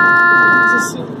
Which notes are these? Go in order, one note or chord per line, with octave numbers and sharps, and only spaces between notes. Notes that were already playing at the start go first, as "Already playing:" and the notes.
Already playing: F4